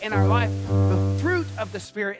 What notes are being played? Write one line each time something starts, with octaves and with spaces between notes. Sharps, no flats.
G2
G2